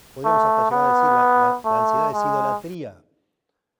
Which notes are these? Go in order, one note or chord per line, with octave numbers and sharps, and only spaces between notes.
A3
B3
A3
G#3